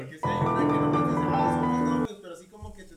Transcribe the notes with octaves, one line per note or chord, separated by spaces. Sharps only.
E1 B5
E1
D6
D3
D6
D2
E2 D6
E2
B5
E2
G5
A5
E2
B3 B5
D3